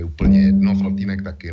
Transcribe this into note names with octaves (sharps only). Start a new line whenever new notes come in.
F#2 G3